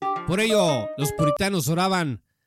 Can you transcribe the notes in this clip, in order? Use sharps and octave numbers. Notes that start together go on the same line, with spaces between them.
G4
F3
D#5
D#4
G#4
D5